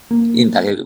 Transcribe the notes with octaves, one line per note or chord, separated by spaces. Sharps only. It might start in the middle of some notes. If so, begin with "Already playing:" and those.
A#3